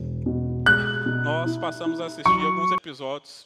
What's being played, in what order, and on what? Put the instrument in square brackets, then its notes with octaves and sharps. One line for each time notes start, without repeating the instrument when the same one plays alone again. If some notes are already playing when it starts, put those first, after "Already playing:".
Already playing: [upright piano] E1
B2
[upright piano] G#3 [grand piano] F#6
[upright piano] B2
E4
E4
[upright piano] F#3 [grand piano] C#6